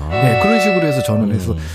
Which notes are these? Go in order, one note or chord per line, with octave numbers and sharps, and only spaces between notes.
F#4 D5 E5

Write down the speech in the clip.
예 그런 식으로 해서 저는 해서